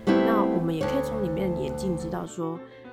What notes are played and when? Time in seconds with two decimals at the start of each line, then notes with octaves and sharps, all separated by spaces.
0.07 G3 A3 B3 C4 E4
0.81 D2 C#5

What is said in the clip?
那我们也可以从里面的眼镜知道，说